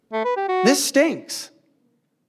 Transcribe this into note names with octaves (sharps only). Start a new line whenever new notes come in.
A3
B4
G4
F#4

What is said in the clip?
This stinks.